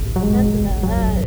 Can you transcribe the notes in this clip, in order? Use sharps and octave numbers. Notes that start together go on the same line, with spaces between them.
F#3
G#3
F#3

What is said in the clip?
なんつうんだろうな。